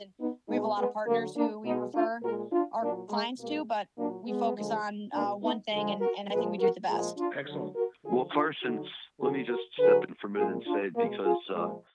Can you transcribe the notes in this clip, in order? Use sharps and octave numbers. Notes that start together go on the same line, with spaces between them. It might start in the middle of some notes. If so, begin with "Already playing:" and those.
B3 D#4
B2 G#3 B3 D#4
G#3 B3
D3 F#3 A#3
A#3 D4
B2 G#3 B3 D#4
D4 F4
A#2 G#3 F#4 A#4
D4 F4
A#2 F#3 A#3 D4
G#3
B2 G#3 A#3
A#2 F#3 A#3 D4
G#3 B3
D3 F3 G#3
B2 G#3 A#3 D4
B3 D#4
D3 F3 G#3
F#4 A#4
A#2 F3 G#3 G#4 B4
F#4 A#4
A#2 F3 G#3
D4 F4
D3 F#3
F#4 A#4
D3 F3 G#3 F4 G#4
D4 F4
D3 F#3 D#4 F#4
D3 F#3 F4 G#4
F#4 A#4
D3 F#3 G#4 B4
A#2 G#3 F4 G#4
D4 F4
B2 G#3 A#3
F4 G#4
A#2 F3 G#3